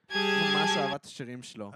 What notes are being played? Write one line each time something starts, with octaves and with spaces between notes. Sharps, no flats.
G3 G4 G#4 G#5 A5 G#6